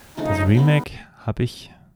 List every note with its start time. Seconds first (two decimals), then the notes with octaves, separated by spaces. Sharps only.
0.17 C#3 F3 A3 D4 D#4
0.55 G3 B3 D#4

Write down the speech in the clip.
Das Remake habe ich